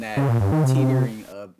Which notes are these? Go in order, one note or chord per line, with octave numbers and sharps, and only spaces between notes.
C#3
A#2
G2
D#3
C3